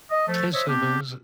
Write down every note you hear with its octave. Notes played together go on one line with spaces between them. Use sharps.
D#5
F3 A3
C5 C#5 D#5 E5
B3 C4 D4 G4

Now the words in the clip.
très heureuse.